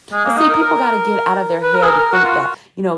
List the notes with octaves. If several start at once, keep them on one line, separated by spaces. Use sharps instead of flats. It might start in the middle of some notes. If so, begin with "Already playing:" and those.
G#3
A#3
D#4
A#4
A#4
B4
A#4
G#4
A#4
A#4
F#4
F4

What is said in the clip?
But see, people got to get out of their head to think that, you know,